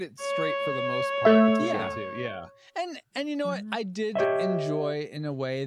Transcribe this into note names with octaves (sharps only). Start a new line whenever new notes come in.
C#5
A3 E5
G4 C#5 D#5 E5